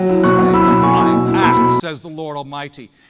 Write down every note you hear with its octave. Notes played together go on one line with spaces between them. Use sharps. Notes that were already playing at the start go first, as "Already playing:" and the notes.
Already playing: F#3
E4
B2 C#6 F#6
F#3
E4 B5 E6
B2
B2 G#5 C#6
E4
B2
E4
B2 B5 E6
B2